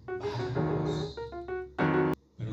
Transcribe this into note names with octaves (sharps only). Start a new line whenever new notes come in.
F#4
G#4
F#4
F1 D#2 D#3 F#3 G#4
G#4
G#4
G#4
A#4
F4
F#4
F2 D#3 F#3 F#4
F#4